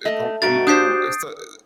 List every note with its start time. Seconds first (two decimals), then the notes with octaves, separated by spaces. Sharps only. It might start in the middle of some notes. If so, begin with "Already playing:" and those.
0.05 A3 D#5
0.42 G2 A3 F#4 A#5 A6 D7
0.67 D4 G4 C5 D#6 G6 C7